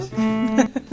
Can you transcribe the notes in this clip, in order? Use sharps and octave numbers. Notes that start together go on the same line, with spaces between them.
A3